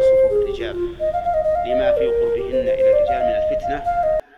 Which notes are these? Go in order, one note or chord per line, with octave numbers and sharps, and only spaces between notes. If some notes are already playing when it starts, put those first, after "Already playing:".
Already playing: C5
G#4
G4
F4
F4
D#5
F5
F5
D#5
D#5
F5
D#5
D5
A#4
G4
C5
C5
C5
D5
F5
D#5
F5
F5
D#5